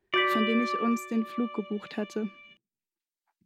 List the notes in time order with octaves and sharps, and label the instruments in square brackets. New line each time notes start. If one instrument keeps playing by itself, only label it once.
[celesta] F#4 G6 B6 [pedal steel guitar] D5